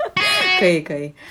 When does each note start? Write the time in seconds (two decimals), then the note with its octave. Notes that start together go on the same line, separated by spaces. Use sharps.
0.17 F#4
0.21 G#4
0.42 F#4